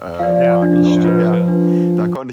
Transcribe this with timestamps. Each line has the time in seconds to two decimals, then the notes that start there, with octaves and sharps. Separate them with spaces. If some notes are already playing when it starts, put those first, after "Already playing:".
0.19 F3 D5 F5
0.62 D4
1.04 F4 B4
1.48 D4